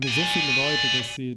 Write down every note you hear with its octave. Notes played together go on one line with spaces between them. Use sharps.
D5 G#5